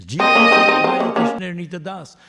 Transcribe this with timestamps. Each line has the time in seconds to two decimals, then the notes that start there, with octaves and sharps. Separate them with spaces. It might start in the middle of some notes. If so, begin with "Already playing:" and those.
0.19 C4 D#5
0.35 A#3 C#4
0.51 C4 D#4
0.68 C4 D#4
0.84 C4
1.00 A#3 C#4
1.16 A#3 C#4